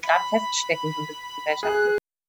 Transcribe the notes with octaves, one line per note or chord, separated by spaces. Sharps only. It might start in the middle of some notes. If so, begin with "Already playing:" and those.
B5
G#4 F#6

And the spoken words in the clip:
gerade feststecken, so ein bisschen gesellschaftlich,